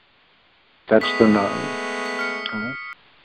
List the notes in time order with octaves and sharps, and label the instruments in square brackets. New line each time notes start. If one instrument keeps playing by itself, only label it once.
[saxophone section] G#3 A3 B3 [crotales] C#6 D#6 B6
[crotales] B6
F6 C#7